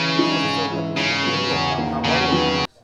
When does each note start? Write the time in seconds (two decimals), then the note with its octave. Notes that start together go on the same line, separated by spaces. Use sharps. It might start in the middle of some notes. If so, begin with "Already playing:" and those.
Already playing: C#3 E3
0.15 G#3 D#4
0.42 G#2
0.70 E3 G#3 C#4 E4
0.97 G#2 C#3
1.24 F#3 B3
1.51 E2
1.78 D#3 A#3
2.04 E2 C#3
2.31 D#3 F#3 B3